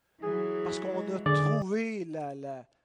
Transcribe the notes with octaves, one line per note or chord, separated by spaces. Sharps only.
E3 F#3 G#4
G#3
D3 G#4 D5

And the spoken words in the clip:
Parce qu'on a trouvé la,